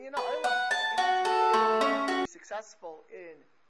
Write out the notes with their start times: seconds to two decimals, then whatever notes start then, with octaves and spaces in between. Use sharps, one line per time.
0.17 B4
0.44 F#5
0.71 A5
0.98 F#4
1.25 A4
1.54 A3
1.81 C#4
2.08 F#4